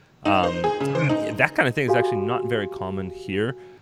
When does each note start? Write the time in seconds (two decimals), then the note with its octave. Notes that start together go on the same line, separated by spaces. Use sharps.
0.25 D#4
0.43 C5
0.64 G#4
0.80 C#3
0.95 C5
1.09 D#4
1.88 F#4 G4 A4 F5 G#5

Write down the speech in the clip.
Um, mm. That kind of thing is actually not very common here.